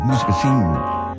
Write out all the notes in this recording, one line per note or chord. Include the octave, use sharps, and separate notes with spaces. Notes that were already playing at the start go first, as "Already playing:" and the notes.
Already playing: D#4 G#4
A#2 G#3 C#4 F4
D#4 F#4
G#4 C5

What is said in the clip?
Músicas assim,